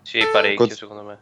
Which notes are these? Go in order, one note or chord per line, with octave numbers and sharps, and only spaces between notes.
A4